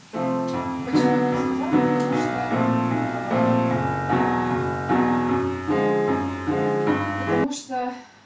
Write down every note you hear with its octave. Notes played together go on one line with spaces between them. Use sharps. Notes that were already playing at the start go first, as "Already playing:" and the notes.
C3 F3 A3 C4
F2
D3 F#3 B3 D4
F2
D3 F#3 B3 D4
B1
A#2 F3 A3 C4
B1
A#2 F3 A3 C4
F#1
E2 B2 F#3
F#1
E2 B2 F#3
F#2
D3 F3 G#3
F#2
D3 F3 G#3
G2
E3 G#3